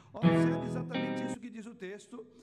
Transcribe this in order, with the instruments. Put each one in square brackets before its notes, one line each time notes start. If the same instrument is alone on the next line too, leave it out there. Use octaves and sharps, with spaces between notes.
[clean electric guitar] E2 B2 G#3 [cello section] E3
[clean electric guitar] B2 G3 C4 D#4